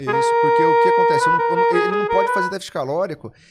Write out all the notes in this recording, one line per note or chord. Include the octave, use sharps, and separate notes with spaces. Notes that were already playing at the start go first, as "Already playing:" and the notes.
G#4
A#4
B4
A#4
A#4
G#4
G#4
A#4
B4